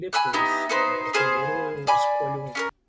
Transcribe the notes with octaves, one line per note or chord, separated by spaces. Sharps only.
G#5 B5 E6 F#6
B3 D#4 E4 G4
D#4 B4 C5
B3 G#4 C5 F5
D5 G#5 B5
C#4 G#4 A#4